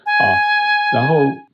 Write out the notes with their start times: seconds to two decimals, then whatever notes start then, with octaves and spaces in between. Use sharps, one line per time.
0.06 G#5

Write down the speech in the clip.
啊。然后。